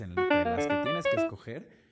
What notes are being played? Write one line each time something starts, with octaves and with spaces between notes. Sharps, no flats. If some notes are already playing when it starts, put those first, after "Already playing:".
F#4
D4
A#3
D3
D4
D5
C#5
E4